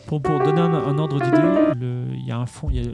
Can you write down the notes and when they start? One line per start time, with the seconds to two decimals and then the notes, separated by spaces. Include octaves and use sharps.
0.24 F#4
0.40 G4
0.56 F#4
1.21 F4
1.33 E4
1.44 D4
1.56 D#4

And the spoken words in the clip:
Pour, pour donner un, un ordre d'idée, il y a un fonds, il y a-